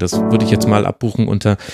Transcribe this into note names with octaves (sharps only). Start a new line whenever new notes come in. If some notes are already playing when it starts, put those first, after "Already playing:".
A1 A2 F#3 A3 D4
F#3 A3 D4